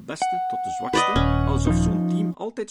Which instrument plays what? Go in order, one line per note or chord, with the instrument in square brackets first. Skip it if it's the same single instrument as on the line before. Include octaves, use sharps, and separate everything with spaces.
[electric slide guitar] F#5
[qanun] B4 D5 D#5
[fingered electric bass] D#1 [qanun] C#4
[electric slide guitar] F3 D#4